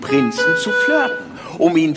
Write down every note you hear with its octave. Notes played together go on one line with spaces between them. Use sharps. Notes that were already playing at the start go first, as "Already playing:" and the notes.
G#4
B4
B4